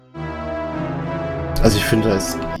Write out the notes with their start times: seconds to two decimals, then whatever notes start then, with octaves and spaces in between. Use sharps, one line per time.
0.14 D#2 D#3 E4
0.71 F2 C#3 E3 D#4
1.00 E4
1.29 D#2 C#3 E3
1.58 E4
1.87 E2 C3 E3 E4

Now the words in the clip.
Also ich finde, es,